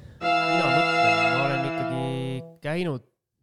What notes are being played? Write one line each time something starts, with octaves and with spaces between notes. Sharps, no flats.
E3 F5 E6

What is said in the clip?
mina mõtlen, ma olen ikkagi käinud